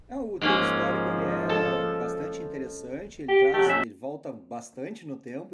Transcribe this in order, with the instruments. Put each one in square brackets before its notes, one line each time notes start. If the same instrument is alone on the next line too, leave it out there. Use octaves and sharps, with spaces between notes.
[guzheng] G#2 A#3 C#4 [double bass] F3
[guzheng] A4
[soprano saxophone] G4
[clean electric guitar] F#3 A3 [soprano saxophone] G4
[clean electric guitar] F2 E5 [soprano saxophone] C#4